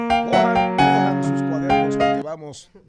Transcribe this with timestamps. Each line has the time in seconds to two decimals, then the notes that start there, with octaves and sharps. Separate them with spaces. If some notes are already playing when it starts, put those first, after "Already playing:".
Already playing: A#3
0.10 F5 G5
0.32 F#3 E5 F#5
0.55 F5 G5
0.78 C#3 F#5 G#5
1.24 C#3
1.69 G#3 F5 G5
2.00 D#5 F5